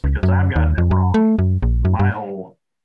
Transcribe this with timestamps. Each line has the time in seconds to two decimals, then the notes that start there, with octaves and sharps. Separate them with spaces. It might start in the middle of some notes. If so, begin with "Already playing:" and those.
0.04 C#2
0.23 F#2
0.56 D#2
0.78 F2
0.91 F#2
1.14 A3
1.39 F#2
1.63 A#1
1.85 F#2
1.99 G2